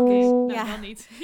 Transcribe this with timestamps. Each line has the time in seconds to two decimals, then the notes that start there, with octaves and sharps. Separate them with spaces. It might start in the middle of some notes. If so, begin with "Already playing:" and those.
Already playing: B3